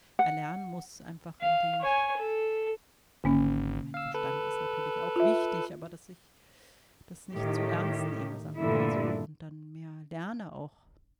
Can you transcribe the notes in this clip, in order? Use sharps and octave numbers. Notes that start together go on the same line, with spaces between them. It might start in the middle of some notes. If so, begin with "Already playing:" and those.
F#5
F5
C#5 G#5
A4
G#1 D3 A#3 C#4
F5 E6
A4 B4
F4 E5
A2 D#3 G4
G2 A#2 D3 A3 E4